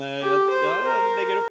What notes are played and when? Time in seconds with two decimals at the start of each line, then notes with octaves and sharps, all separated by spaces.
0.21 G4
0.50 C5
0.86 A#4